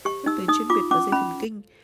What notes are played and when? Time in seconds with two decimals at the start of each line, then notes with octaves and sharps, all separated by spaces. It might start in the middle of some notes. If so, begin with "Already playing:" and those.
0.05 G4 C#6
0.26 D#4 E6
0.48 D#4 D#6
0.70 F4 D6
0.91 C#4 D6
1.12 C#4 B5